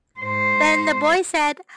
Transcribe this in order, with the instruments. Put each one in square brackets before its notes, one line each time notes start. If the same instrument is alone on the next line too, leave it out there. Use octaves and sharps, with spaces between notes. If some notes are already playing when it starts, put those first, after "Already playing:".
[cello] G#2 C5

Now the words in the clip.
Then the boy said,